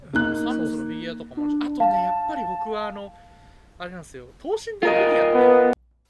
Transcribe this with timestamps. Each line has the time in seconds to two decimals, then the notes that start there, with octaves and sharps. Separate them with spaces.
0.13 A#3 D#4 F#6
1.37 D4
1.80 F5 A5
4.83 F4 A#4 D#5
5.34 B3